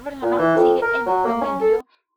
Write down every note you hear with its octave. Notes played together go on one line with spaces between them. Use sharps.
A#2
E3
F2
A#4
F#3
A#3
C#4
A4